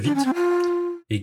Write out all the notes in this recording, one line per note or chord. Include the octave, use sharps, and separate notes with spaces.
D4
C#4
C4
F4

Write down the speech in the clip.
vite et